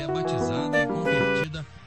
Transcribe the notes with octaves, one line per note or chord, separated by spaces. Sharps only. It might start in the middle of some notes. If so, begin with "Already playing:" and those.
Already playing: E4
F#4
E3
B3
D4
A#3 D5
G3
C#3 B4
G3